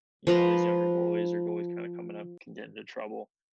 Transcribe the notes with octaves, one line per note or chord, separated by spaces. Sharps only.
F3 B4 A#5 C6